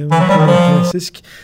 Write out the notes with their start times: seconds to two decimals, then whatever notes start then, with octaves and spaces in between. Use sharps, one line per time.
0.11 E3
0.20 F#3
0.29 G3
0.38 D#3
0.47 F3